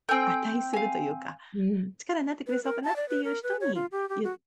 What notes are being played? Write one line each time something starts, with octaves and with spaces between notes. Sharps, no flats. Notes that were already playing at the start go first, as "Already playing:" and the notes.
C4 A4 G5 G#5
F5 G#5
B4
A#4
A5
D5
B4
A#4
B4
C#5
F4
G4
G4
F#4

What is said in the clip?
値するというか、うん、力になってくれそうかなっていう人に言